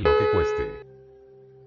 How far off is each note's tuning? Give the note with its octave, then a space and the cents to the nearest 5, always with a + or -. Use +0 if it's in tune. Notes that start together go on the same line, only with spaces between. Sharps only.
G#4 +40 B4 +0